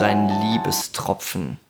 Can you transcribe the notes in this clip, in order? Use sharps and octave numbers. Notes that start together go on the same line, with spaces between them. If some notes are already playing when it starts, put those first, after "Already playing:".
Already playing: G#2 F#3 C#4 E4 F#5
G#5
A5
A5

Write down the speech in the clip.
deinen Liebestropfen